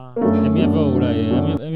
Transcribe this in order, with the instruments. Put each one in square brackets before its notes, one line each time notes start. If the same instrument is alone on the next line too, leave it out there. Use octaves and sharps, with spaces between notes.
[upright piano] A#3
F#2 D3 A3
F#2 D3
F#2 D3
F#2 D3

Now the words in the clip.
הם יבואו אולי, הם הם אולי.